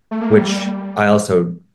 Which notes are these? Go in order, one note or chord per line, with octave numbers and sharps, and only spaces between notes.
A3
A#3
G3